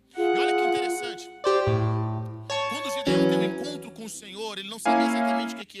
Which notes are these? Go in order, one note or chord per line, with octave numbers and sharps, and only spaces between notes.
F4 G#4 F#5
G4 C5 D5
A2
C#5 A5 C#6
E3 F#3 C#4
A#3 C#4 E4 F5 G#5